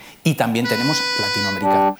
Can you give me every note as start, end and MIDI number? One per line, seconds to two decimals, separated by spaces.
0.66 1.68 71
1.62 1.88 55
1.62 1.88 62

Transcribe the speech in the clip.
y también tenemos latinoamericanos.